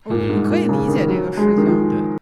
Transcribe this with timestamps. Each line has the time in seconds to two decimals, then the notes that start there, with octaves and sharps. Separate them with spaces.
0.10 A#2
0.29 G#2
0.50 A#2
0.69 C#3
0.88 D#3
1.08 F#3
1.37 G#3
1.57 D#3
1.67 F3